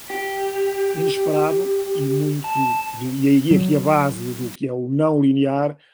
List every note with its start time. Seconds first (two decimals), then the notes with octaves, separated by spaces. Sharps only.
0.10 G4
2.44 A5
3.51 F#3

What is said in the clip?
inesperado e muito do, e aí aqui a base do que é o não linear,